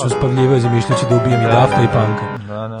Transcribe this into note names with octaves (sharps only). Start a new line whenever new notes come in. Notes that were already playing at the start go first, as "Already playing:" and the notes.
Already playing: F3
G2 G#4
G2 G4
G3 G4
F2 C#5
E5
G3
F5
C#3
G#5
G2 G5
G#3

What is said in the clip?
su spavljivaju zamišljajući da ubijam i Da, Dafta da, i da. Punka. Da, da.